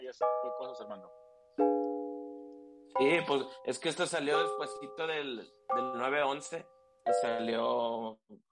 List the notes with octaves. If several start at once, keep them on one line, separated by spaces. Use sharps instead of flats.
B4 D#5 G#5 D6
D4 G#4 B4 F5 G#5
C5 G5 B5
G#4 C5 G5 D6
C5 G5 D6
B4 D5 F5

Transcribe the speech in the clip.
Y ese tipo de cosas, Armando. Sí, pues es que esto salió despuesito del, del 9-11 y salió